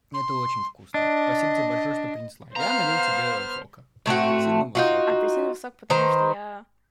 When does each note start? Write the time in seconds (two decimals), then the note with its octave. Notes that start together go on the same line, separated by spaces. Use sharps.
0.14 C6
0.94 D4 D#5
2.56 B3 C5 F5 A#5 F6
4.06 A2 A3 C4 F#4
4.75 D#4 F4 F#4
5.90 D#3 B4 C5 A#5